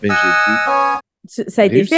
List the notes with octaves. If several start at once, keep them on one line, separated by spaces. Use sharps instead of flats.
D#5 F#5 G#5 E6
B3 C#4 C#5 G#5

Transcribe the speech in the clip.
Ben, j'ai écrit. Ça a été Réussite.